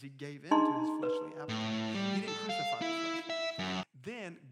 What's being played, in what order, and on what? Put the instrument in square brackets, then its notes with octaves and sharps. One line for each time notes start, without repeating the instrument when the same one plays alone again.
[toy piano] D4 D#4 G#4 D#5 A#5 C6
B4
[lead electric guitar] A2
G3
A4
F5
E4
E5
F#2